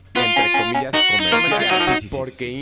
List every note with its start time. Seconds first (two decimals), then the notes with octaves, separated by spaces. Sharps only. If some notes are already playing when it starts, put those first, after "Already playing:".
0.16 B3 F4
0.36 C#4
0.54 C#4
0.74 C#4
0.93 D#4 F#4
1.20 D#4
1.32 A#3 F4
1.51 G#3
1.60 F4
1.70 F#3 D#4
1.79 F3
1.87 F#3